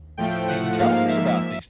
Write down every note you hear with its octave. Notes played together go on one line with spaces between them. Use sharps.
A2 F3 A3 G5
F#5
G#2 F3 A#3 F5
E5